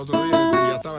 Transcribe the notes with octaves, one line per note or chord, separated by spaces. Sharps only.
E4
E4
F#4